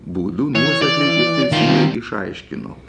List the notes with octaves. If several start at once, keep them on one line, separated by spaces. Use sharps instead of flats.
E3 C#5
D5
D#3 F4
G3 C4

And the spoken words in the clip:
būdu nuosekliai ir teisingai išaiškino.